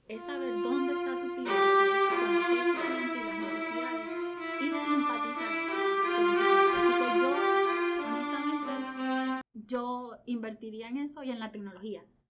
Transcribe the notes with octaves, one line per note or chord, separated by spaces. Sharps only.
F4
G4
F4
E4
E4
F4
E4
D4
E4
G4
F4
G4
F4
F4
G4
F4
D4
C4
C4